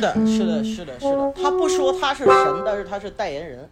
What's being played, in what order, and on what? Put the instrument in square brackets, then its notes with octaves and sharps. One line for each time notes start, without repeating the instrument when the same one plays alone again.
[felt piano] A3
[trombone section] C#4
F#4
[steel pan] G4 C5 E6